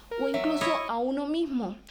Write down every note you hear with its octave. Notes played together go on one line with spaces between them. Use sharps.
A#4
F#3 E5
E4 C#5 D#5